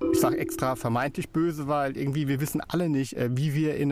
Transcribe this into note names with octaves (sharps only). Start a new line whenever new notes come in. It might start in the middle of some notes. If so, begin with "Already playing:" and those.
D4 E4 F#4 B4